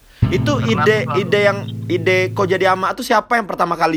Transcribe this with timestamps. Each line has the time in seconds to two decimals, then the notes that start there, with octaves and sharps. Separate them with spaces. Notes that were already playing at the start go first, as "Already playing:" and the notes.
0.22 A2 C3 E3 G#3